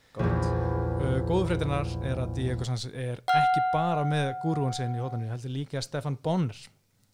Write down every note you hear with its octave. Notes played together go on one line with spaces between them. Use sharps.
A#1 E2
F#5 F6